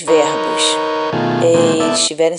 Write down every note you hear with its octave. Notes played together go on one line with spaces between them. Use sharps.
D#4 A#4 B4 C#5
B2 D#3 A3 F4 G#4
A#2 D#3 G#3 C4
B3 E4 A4 D5 E5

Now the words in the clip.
verbos é, estiverem